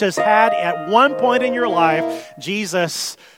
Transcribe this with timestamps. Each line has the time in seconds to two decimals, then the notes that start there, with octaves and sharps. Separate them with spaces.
0.17 D#5 F5
1.05 D#2 C5
1.55 B2 A#3 E4